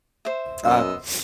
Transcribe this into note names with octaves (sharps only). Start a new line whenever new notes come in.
C5 E5
F#2 B3 D#5 E6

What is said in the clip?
Ah,